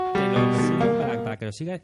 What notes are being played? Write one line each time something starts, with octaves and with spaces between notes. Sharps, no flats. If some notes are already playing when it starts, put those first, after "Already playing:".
Already playing: F#4
G3
B2
B2
A#3
A#3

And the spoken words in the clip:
Te lo resumo claro. para, para que lo sigas.